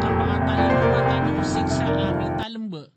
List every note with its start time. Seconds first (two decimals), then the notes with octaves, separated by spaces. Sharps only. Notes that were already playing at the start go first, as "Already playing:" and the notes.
Already playing: F1 A#2
0.09 F2
0.25 F1
0.41 C3
0.57 F2 D5
0.70 C3 C5
0.82 A#4 D5
0.90 F1
1.06 F2
1.22 D#3
1.38 G1
1.55 F2
1.70 C3
1.86 D#3 A#4 D5
2.03 G1
2.08 F4